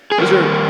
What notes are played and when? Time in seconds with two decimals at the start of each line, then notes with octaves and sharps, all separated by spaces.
0.12 G#4
0.18 F2 D#3 G3 A#4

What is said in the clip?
Those are,